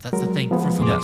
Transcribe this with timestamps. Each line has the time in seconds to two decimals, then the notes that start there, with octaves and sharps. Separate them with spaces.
0.13 F#3 G#3 A#4
0.51 F3 G#3 B3
0.79 F2 G#4 C6 D6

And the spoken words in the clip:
That's the thing for a film Yeah.